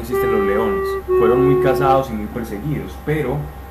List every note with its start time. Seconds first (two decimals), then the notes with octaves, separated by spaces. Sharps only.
0.11 G4
1.08 F#4